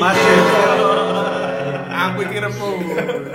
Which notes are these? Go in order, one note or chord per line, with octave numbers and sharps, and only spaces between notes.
A2 C3 A4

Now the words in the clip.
masjid. Iya. Aku iki remus.